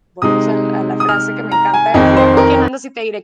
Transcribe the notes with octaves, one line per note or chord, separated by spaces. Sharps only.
C3 G#3 D#4 D#6
D#6
F6
A#5
G#5
F2 D#3 C4 D#5
C5
A#4